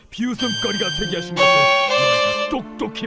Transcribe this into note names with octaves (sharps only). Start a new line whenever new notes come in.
G6
C#5 G5
C5 D5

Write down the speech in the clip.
비웃음거리가 되게 하신 것을 너희가 똑똑히